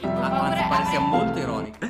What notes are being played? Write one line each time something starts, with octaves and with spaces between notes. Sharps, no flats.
F2 C3 G3 E5
G5
A5
A5
B5
A5
C3 E3 A3 F5